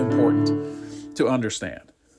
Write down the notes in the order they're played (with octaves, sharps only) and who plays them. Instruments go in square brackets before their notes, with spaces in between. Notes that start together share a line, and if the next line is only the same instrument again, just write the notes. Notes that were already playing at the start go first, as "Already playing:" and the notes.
Already playing: [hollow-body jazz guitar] A2 A3
[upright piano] D3